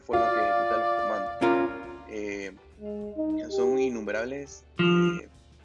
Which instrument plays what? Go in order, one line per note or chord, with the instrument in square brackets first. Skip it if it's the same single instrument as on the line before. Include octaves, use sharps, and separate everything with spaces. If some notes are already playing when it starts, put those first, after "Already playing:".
[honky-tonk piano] F4 [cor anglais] D5
[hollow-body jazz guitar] C#4 F4 A#4
[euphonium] G#3
D#4
G4
[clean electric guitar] F3